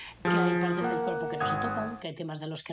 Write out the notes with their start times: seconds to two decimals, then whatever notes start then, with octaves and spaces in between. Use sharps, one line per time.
0.25 F3 G#4 F6
0.81 A#3 F#5
1.40 G#1 F#5 D#6 G#6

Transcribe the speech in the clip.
que hay partes del cuerpo que no se tocan, que hay temas de los que